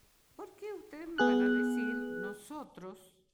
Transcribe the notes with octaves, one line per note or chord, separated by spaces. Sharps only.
B3 G#4 F#6